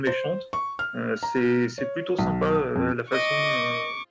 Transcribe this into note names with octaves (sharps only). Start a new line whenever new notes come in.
C5
C#6
F6
A#5
C#5
B1
F2
D#5 C#6 D6